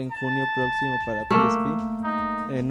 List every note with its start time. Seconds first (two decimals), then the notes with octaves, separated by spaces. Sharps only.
0.12 A5
1.30 A3 A#3
2.04 D#4